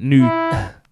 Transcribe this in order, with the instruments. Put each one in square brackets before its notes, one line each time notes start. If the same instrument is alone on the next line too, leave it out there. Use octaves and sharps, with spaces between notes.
[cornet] E4